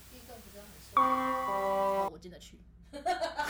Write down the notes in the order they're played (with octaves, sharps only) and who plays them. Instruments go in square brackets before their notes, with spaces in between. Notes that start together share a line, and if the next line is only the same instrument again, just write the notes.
[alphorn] C4 [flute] B5 [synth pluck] C#6
[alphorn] G3